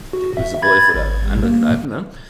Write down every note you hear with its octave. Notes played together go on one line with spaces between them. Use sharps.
F#4
E5
B5 G#6 A6
G#1
A#3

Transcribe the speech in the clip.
der böse Wolf oder andere mhm. Kneipen, ne?